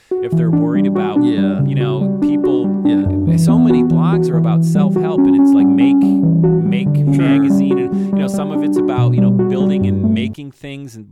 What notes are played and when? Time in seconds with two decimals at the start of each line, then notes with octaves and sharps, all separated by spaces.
0.11 F#4
0.32 E3
0.53 D4
0.75 G3
0.95 F#4
1.16 D4
1.38 G3
1.59 C#3
1.80 F#4
2.01 G3
2.22 D4
2.44 F#4
2.64 G3
2.85 D4
3.06 F#2
3.27 E3
3.49 B3
3.70 F#4
3.90 E3
4.12 F#4
4.34 E3
4.54 E3
4.75 G3
4.96 F#4
5.18 C#4
5.39 C#4
5.60 G3
5.81 C#4
6.03 G3
6.23 E3
6.44 F#4
6.66 G3
6.86 D3
7.07 C#4
7.29 C#4
7.50 G3
7.71 F#4
7.92 G3
8.13 G3
8.34 G3
8.55 D4
8.76 F#4
8.98 B2
9.18 G3
9.39 F#4
9.60 G3
9.81 G2
10.03 A3